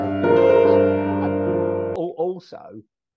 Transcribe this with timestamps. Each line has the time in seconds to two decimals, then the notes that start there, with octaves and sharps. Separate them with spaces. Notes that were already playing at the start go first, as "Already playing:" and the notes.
Already playing: G2 E5 F5
0.23 F3 A#4
0.36 C5
0.49 A#4
0.63 G2 C5
1.05 G2
1.46 F3